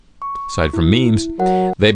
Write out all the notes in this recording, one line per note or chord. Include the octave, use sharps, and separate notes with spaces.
C#6
E4
F#3 A#4 F#5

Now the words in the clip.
Aside from memes, they've